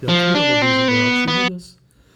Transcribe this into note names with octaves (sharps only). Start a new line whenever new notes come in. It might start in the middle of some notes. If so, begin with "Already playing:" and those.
F3
D4
C4
B3
B3